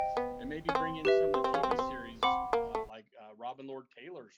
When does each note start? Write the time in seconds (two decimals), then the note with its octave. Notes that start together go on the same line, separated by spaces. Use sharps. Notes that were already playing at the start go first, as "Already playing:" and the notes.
Already playing: C5 D#5 G5
0.17 B3
0.69 C#4
0.75 C4
1.05 G4 B4 E5
1.34 C4
1.44 C4
1.54 C#3 C#4
1.63 C4
1.71 B3
1.79 C4
2.23 C4 F#5 B5 D6
2.53 A#3
2.75 A3